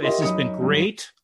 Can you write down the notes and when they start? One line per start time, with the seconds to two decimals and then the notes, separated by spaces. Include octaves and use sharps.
0.02 F4 G4 A#4 D#5 E5
0.22 F#2 D#4 B5 D#6 C#7
0.61 G2 F#3